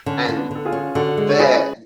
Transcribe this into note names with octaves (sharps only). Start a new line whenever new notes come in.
D3 C#4
D3 F4
B3 D4
D3 A4
F4 G#4
C#4
D3 F#4 A4
G#3
C#5
C#4 G#4 B4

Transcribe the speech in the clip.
and there